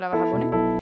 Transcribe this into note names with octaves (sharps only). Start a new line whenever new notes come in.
B3 E4 A4
B2
B1 E4 A4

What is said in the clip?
la vas a poner.